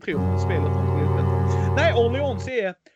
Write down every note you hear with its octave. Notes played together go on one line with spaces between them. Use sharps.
F#2 C3